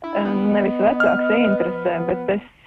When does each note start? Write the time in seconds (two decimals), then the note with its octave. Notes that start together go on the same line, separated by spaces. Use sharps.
0.04 D4 E4
0.25 B3
0.46 D#5
1.00 F6
1.67 F3